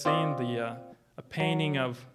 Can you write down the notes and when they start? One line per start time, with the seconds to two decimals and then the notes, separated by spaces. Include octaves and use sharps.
0.05 C4 F4 D5 D#5
1.40 F#3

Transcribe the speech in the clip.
seen the uh, a painting of